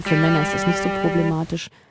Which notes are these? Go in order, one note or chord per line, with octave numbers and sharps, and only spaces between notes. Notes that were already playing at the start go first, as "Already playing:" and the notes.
G3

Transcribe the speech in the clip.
für Männer ist das nicht so problematisch,